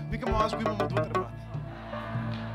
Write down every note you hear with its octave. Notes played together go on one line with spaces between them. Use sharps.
G3
D#3
D3
D#3
D3
D#3
F#3